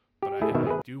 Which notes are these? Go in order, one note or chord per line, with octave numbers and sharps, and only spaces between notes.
G4
A3 E4 G#4
B2 D#3 E5
G#4 B4